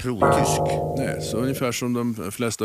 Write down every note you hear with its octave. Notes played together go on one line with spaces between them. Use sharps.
G1 D#2 C#3 E5 G5 A#5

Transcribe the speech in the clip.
pro-tysk. Nej, så ungefär som de flesta